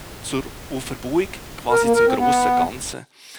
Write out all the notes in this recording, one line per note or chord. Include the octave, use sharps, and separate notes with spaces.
A#4
A#3
A#4
C4
B3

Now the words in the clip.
zur Auferbauung, quasi zum grossen Ganzen.